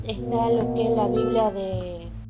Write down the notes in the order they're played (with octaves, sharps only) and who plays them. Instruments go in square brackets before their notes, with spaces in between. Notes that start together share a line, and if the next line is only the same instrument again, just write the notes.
[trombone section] B2 A#3